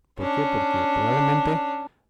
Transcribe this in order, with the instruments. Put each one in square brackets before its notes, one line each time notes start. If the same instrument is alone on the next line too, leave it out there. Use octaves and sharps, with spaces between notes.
[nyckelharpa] C#4 D4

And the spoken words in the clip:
¿Por qué? Porque probablemente,